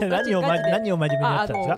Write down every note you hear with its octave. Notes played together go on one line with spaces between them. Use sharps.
C5
D5
E5
D5
E5
E5
F5
G5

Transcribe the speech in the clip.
何を、何を真面目にやってたんですか？